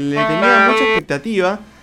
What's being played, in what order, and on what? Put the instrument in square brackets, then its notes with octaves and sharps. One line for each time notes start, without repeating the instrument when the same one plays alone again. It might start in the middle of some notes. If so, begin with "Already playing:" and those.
[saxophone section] A3
G3
A3